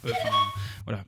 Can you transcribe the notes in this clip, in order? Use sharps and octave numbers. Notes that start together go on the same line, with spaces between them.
A#4
F#5
E5
D#5
C#6